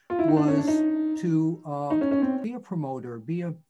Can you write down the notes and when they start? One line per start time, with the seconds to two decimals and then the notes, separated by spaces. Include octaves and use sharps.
0.10 F4
0.19 E4
0.28 D#4
0.37 D4
0.48 C#4
0.58 D4
0.68 D#4
1.90 D#4
2.01 C#4
2.11 C#4
2.22 C4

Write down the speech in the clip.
was to uh, be a promoter, be a